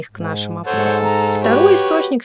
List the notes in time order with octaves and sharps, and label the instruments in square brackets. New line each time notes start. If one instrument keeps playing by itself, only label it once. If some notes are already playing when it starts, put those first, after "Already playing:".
[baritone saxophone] G#2
[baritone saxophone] G#2 [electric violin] A4 [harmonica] C5 C#5 F#5
[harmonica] A#5
[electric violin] F#4 G4 [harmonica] B4 C#5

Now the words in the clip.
их к нашим опросам. Второй источник